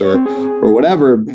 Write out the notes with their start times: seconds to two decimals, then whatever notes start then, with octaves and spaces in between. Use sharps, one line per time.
0.03 C#5
0.14 C4
0.26 G#4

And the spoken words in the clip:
or or whatever